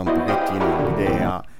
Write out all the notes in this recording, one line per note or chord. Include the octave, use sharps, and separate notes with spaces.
B3 E4 F#4 C5 D5 D#5
G4 G#4 C5 F5 G5 D#6
D4 E4 F#4 G4 A#4 B4
A1 D3
A1 A2 C4 D5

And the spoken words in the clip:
un pochettino l'idea